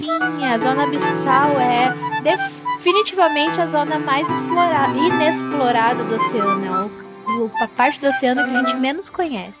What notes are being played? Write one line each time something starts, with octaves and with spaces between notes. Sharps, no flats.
E5
E3 F#5
G5
E3
D3 A5
C6
B5
F#3
E3 A5
B5
D3
A5
E3
D3 F#5
B5
A5
A5
G5
B5
C6
D6
A5
E3
D3
C6
C3 B5
B5
C6
B2
C3
B2 B5
B5
C3 A5
D3
E3
F#3
C6
G3
E6
D6
E6
C6
A5
A5
G5
B3 F#5
C4
B3 F#5
E5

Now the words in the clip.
Sim, a zona abissal é definitivamente a zona mais explorada, inexplorada do oceano. É o a parte do oceano que a gente menos conhece.